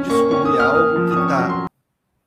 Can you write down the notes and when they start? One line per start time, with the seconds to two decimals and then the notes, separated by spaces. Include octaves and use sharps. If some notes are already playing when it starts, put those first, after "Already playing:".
Already playing: C#4
0.10 A#3 C#6
0.31 C#4 C#6
0.45 D#6
0.53 A#3
0.60 F6
0.75 A#3 D#6
0.96 F3
1.11 D#6
1.17 C#4 C#6
1.28 C#6
1.38 F#3
1.49 C6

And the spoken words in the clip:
descobrir algo que está